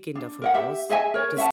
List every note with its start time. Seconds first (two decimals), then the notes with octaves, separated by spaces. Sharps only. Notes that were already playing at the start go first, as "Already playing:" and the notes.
0.15 D4
0.42 A#4 D#5 F#5
0.54 G4 E5
0.89 G#4 D#5 E5 G#5
1.14 A#4 C#5
1.37 C#4 E5 F#5 A5